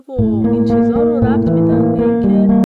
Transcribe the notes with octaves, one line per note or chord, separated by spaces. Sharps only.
A2
A#3
A#3
A#3
A2
E3
A#3
A#3
G3
A#3